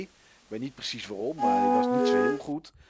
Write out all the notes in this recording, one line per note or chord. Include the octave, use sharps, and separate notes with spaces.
B3 G#5
G#4